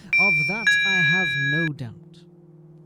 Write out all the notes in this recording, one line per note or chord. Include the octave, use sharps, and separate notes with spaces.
D7
G#6